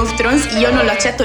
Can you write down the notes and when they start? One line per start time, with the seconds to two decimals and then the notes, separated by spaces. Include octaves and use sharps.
0.08 D4
0.24 C4
0.40 A#3
0.56 A3 D#5
0.64 D5
0.72 G#3 C#5
0.79 D5
0.88 G3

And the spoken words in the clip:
of Thrones, io non lo accetto.